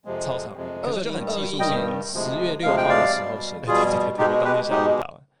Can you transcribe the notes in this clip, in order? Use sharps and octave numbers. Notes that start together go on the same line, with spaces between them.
F2 C3 F3 G#3
F2 C3 F3 G#3
G2 D#3 G3
G2 D#3 G3 D#5 G5
D2 C3 F3 G#3
D2 C3 F3 G#3 F5
G5
D5 F5
B2 G3
B2 G3 F4 G#4
B2 G#3 D#4 G4
G4 B4
B2 G#3 D#4 G4